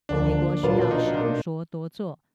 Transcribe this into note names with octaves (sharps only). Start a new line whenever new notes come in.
D2 D3 F3 A#3 D4
B1 A#2 F#3 B3 F4
D4
D#4
B2 A#3 D4